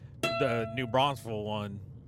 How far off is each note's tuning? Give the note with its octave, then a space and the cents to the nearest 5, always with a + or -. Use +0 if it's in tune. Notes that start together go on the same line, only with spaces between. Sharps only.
E5 +30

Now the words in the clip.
the New Braunfels one,